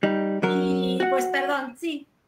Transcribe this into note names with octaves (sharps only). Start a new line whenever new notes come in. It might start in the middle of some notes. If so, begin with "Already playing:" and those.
G3 D#4
F#3 A#4
F#4 F#5